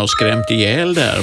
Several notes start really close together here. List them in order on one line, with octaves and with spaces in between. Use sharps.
D#6 E6 A6 D#5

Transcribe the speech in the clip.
har skrämt ihjäl där.